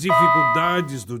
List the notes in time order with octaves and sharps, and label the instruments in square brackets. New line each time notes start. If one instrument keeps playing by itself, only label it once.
[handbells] E5 B5 D#6